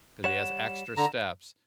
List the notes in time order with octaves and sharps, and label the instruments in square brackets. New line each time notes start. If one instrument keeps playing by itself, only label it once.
[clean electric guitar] G3 C#5 F#5 [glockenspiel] E7
[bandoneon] D3 A#5